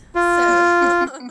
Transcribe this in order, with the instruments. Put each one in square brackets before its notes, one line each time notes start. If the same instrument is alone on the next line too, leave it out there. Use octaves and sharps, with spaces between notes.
[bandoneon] F4